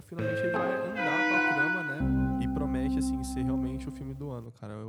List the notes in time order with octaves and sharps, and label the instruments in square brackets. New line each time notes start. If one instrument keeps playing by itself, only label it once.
[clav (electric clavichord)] A2 [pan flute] C5
[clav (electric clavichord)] A3 C4 G#4
[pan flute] D#4 [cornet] B4 [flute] F5
[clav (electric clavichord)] F4 F#5 [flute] F#6
[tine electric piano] C2 [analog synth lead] C4